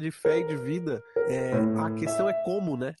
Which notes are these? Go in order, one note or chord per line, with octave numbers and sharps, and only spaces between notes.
A#4
A#4
A2
E5